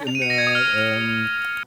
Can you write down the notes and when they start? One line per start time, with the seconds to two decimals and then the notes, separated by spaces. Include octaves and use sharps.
0.07 F7
0.15 D#7
0.22 C#7
0.30 A#6
0.38 G#6
0.47 D#6
0.55 F6